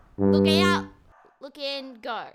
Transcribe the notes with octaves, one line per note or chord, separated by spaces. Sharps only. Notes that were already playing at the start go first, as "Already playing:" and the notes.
G2